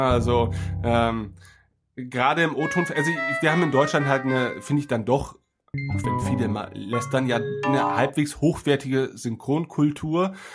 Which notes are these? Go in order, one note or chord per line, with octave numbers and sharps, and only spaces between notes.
C2 F#2 C3 E3
C#5
A#5
E5
F#4
D#5
G4
C5
C#3 C7
G2 D4
B2 B5
G2 C#4
A2 C#3
G#4
D4 D5 G#5 B5 A6
F5 G5 A5 B5 C6 D#6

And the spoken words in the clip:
Also ähm, gerade im O-Ton, also wir haben in Deutschland halt eine, finde ich dann doch, auch wenn viele mal lästern, ja eine halbwegs hochwertige Synchronkultur.